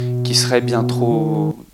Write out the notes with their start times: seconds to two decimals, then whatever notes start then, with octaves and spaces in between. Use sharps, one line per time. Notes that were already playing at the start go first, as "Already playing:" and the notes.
Already playing: B2
0.62 B2
0.78 B2
0.95 B2
1.11 D#3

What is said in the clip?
qui seraient bien trop